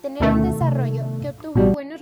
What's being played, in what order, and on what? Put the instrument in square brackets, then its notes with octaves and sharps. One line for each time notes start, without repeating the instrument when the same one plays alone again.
[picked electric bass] D2 C#4 [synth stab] B2 D#3 A3
[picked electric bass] C3
[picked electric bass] A1 [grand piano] B2 G3